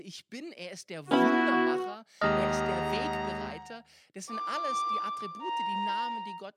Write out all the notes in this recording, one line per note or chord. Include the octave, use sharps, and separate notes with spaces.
B3 C#4 E4 F#4 B5
D#2 G#3 G4 D#5 F#5 A#5 F6
D6
A#5